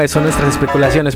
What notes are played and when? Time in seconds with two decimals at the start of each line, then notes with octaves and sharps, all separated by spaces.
0.15 D2 C#4 D#5
0.29 G#1 E2 D3 D6 E6
0.67 C#5 F5 B5 E6 G#6 A6
0.83 D#4 F#4 G4 C5 C#5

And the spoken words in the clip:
Eso son nuestras especulaciones.